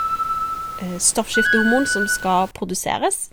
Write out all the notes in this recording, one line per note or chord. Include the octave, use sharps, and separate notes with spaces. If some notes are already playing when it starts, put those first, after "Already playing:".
Already playing: E6
F#6
G#6
F#6